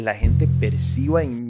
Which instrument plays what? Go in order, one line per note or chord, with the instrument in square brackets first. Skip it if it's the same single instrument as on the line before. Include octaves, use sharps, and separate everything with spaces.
[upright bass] F2 C3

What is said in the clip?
la gente perciba en